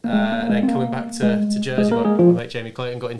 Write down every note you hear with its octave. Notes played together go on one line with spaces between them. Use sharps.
A#3
G#3
A#3
A#3
G#3
C4
A#3
G#3
G#3 G#4
A#3 A#4
G#3 G#4
F3 F4